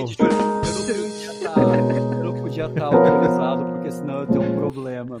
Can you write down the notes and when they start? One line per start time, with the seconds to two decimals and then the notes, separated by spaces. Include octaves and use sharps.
0.19 G#3 D#4 A#4
1.56 B2 G#3 D#4 A#4 C#5
2.91 F3 B3 F4 A#4 C#5
4.28 A#2 F3 G#3 C#4 F4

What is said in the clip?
Eu, não podia estar, eu não podia estar alcoolizado, porque senão eu tenho um problema.